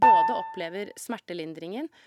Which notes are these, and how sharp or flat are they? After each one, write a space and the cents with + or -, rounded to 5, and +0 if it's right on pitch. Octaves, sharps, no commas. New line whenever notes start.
A5 +30